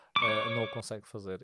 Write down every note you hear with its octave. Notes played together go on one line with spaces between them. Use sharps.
D6
C#6
C#5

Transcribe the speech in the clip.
uh, não o consegue fazer.